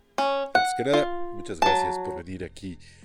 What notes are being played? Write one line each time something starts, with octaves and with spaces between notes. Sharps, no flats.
C#4
F#5
F4
F#3 A5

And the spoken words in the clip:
Antes que nada, muchas gracias por venir aquí